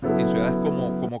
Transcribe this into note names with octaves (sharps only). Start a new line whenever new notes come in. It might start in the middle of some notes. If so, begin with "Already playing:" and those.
C#3 F#3 B3 E4 A4